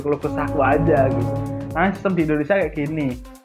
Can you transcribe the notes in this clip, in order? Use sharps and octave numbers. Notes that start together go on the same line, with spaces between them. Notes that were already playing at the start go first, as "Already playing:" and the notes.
G#1 A2 D3 C#4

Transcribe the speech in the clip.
Kalau kesahku aja gitu. Nah sistem di Indonesia kayak gini.